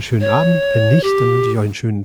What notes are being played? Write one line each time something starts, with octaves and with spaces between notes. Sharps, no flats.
C#5
G4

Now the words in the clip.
schönen Abend. Wenn nicht, dann wünsche ich euch einen schönen